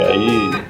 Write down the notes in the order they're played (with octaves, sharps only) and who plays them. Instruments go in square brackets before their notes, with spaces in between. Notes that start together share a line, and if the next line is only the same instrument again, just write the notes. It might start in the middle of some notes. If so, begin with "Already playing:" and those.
Already playing: [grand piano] G#4 [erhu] D#6
[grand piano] F#4
G#4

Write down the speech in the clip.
Aí,